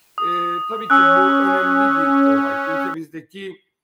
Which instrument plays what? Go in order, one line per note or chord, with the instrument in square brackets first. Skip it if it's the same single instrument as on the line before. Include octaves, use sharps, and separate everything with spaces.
[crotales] D#6
[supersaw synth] C#4 [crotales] E6 F#6